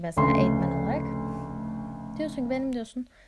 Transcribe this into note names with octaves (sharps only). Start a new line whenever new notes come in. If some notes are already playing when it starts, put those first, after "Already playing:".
F1 D2 C#3 A3 C6